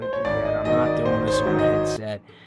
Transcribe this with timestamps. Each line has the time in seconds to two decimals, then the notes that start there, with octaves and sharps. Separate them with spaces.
0.02 C5
0.13 C#5
0.25 G#1 D5
0.45 D#5
0.65 G#2 D#3 F#3 D#5
0.86 D5
1.05 G#1 C5
1.28 C5
1.32 C#5
1.46 G#2 D#3 F#3
1.59 D#5